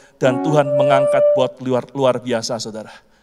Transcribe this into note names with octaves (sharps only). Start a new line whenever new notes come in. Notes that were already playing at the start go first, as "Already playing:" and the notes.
C#4 F#4
D5